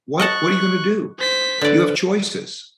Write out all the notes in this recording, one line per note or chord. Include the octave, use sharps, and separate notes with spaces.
D#5 F#5 A5 C#6 F#6
C5 B6
D3 B4 D5